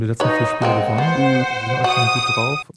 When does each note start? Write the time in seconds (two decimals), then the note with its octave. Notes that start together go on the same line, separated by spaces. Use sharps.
0.20 D#4 B4 C#5
0.62 G#3 A#3 C4 F#5
0.98 B3 C5
1.84 F#4 D#6